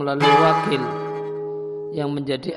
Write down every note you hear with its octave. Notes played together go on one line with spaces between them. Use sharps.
D#3 G#4 D5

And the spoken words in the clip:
melalui wakil yang menjadi